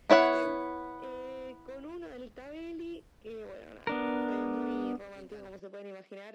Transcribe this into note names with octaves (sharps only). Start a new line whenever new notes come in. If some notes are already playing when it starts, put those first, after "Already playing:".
B3 E4 C#5 F#5
B3 D4 A#4